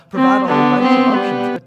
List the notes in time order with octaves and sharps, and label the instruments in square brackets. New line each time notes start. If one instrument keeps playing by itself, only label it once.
[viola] C4
[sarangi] D3 [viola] B3
[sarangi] C4
[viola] G3 [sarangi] B3